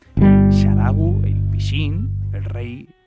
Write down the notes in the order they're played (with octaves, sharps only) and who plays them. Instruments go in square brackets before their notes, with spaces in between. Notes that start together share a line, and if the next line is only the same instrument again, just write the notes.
[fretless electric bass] G1 G3